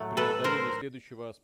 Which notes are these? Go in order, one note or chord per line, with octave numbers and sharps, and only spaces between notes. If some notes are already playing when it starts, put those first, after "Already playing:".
Already playing: A2 F#3 A3
A4 B4
A#4 C5